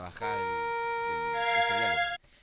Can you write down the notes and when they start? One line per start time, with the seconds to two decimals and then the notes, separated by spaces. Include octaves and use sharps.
0.22 A#4
1.32 F5 G#6 C7